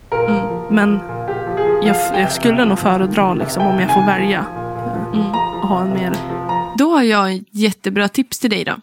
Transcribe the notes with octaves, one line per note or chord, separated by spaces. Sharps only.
A#2 A#4
F3
F3
F3
F3
A#2
A#2 G4
F3
G#4
F3
F3 F5
F3
G5
C3
C3
F3
F3
D#3
D#3
C3
C3 G5
D#3
G#5
D#3
F3
F3
A#2
A#2
F3
F3
F3 A#5
F3
C3
C3
F3
F3
F3 A#5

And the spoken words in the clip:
Mm. Men jag, jag skulle nog föredra, liksom, om jag får välja, Mm. att ha en mer... Då har jag ett jättebra tips till dig då.